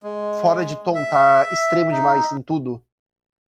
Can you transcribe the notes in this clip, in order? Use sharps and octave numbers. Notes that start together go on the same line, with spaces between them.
G#3
E5
D#4